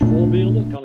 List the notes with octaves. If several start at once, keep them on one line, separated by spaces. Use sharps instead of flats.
A#2 A3 D4